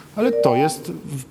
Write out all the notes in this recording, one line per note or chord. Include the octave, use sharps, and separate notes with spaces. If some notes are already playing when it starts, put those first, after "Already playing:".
A#4
D5
G5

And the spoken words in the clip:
Ale to jest